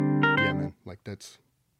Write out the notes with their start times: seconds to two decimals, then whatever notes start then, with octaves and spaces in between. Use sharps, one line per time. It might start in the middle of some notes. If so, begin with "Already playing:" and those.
Already playing: D3 G3 C4
0.23 A#4
0.37 C5